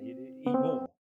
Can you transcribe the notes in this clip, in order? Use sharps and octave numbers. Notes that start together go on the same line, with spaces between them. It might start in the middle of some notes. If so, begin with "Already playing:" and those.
Already playing: C4
B3
C4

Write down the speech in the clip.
You eat more.